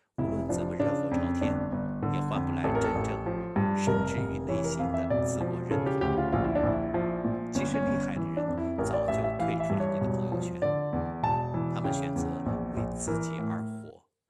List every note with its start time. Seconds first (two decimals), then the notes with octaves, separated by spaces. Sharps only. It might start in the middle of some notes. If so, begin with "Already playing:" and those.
0.18 F1 E4
0.49 F3 D4
0.80 C#3 D4
1.11 F2
1.41 G1 D4
1.72 G1
2.03 D3
2.34 F2
2.64 A1 A4
2.75 A#4
2.84 A4
2.95 A1
3.26 F3
3.56 G2
3.87 F1 A#4
4.17 F1
4.49 E3 C#5
4.64 A#4
4.79 F2 F5
4.94 E5
5.10 E1 D5
5.41 F3
5.71 C#3 A4
5.86 G4
6.01 D2 G4
6.17 F4
6.32 A#1 F4
6.44 E4
6.55 D4
6.63 A#1 E4
6.94 F3
7.24 A#2
7.55 G1 C#4
7.74 C#4
7.86 G1
8.16 E3
8.37 D4
8.48 F2
8.58 E4
8.78 A1 A#4
8.93 D5
9.08 A1 E5
9.24 E5
9.39 E3 F5
9.60 E5
9.70 G2
9.80 C#5
10.01 E1
10.32 F3
10.62 D3 D5
10.93 E2
11.23 E1 A5
11.54 E3
11.84 C#3 G5
12.16 E2
12.46 A#1
12.77 A#1
13.08 E3 A#4
13.39 A2